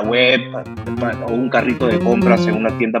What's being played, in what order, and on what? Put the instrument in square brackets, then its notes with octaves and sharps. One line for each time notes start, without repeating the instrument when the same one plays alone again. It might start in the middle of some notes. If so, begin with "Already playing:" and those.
[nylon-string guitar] C3
A#2
A2
A#2
B2
C3
C#3
D3
D#3
E3
F3
F#3
G3
F#3
F3
C#3
C3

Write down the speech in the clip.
web o un carrito de compras en una tienda